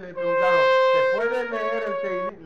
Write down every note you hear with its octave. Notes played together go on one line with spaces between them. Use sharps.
C5
A#4
C#5
C#5